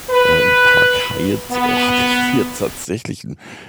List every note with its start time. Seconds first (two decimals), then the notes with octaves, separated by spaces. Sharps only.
0.10 B4
1.51 B3